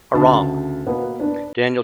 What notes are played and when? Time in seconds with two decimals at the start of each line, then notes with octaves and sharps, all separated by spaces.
0.14 D2 C#3 A5
0.86 B2 A#3 B3 B4
1.20 D4 B4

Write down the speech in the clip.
are wrong. Daniel